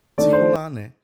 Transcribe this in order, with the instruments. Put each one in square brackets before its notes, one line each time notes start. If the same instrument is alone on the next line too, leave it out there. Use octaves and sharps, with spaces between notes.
[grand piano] D#3 A3 D4 D5
C5